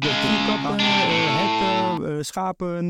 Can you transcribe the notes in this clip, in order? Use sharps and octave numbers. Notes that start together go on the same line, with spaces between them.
C#3 G#3
C3 D4
A2